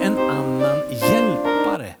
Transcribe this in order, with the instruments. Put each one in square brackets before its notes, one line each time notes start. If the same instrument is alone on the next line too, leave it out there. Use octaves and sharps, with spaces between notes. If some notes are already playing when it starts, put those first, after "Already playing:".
Already playing: [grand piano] C4 D#4
[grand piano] D#4 G4 [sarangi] C5
[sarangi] D5
[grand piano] D4 F4 [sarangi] C5
[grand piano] D4 [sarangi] A#4
[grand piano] D#4